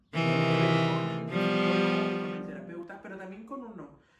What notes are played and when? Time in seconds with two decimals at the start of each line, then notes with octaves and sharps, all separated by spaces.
0.14 C3 D#3 E3
1.29 F3 G3 B3